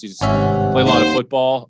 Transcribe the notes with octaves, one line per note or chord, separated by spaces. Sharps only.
G#1 G2 C3 C#4 E5 F#5
D#2 C5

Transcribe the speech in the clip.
He's played a lot of football.